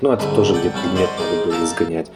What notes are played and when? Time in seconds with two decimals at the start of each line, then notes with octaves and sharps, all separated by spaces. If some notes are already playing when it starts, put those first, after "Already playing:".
0.19 C2 G#2 D3 B4
0.54 D5 F#5 G5
0.74 C2 C#4 A5 B5
0.96 C5 D5 D#5 F#5 C6
1.18 D#4 G#4 A#4 D6
1.50 A4 A#4 F5 A5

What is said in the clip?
Ну, это тоже, где предмет надо было изгонять.